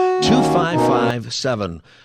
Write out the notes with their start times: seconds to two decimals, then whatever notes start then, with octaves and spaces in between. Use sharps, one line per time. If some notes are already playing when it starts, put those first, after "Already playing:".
Already playing: F#4
0.20 D#2 D#3 A#3 C#4
0.72 B2 A#3 C#4 D#4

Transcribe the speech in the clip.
2557.